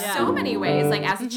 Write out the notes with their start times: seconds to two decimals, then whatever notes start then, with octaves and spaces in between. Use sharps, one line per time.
0.18 A#2
0.26 G2
0.66 D3